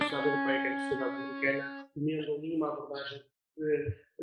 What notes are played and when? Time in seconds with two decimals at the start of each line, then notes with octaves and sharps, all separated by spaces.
0.01 D4
0.10 C#4